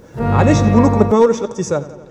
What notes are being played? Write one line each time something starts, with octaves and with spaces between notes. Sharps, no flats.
G1 A#3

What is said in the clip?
علاش البنوك ما تمولش الاقتصاد؟